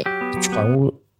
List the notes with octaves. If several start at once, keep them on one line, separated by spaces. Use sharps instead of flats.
F#3 G4
B3
F#3
B3